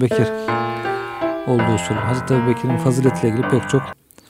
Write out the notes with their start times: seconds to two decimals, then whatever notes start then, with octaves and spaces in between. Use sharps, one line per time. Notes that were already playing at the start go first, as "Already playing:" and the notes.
0.11 A3
0.48 A#2
0.85 G4
1.21 E4
1.59 F2
1.96 F1
2.32 A#3
2.70 E3
3.06 F2
3.43 G1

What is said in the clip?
Bekir olduğu söyleniyor. Hazreti Ebu Bekir'in faziletle ilgili pek çok